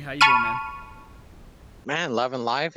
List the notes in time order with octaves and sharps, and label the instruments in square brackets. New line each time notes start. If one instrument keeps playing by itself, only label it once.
[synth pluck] A5 B5 C#6 F6 D#7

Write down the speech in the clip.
How you doing, man? Man, loving life.